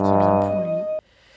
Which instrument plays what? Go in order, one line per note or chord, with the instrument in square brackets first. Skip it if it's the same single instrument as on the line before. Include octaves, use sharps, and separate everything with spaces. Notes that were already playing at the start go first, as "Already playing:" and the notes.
Already playing: [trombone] G2 [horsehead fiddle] D#5